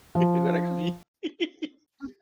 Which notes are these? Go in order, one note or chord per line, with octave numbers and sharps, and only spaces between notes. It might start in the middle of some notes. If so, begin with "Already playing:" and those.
F3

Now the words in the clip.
Agora que eu vi.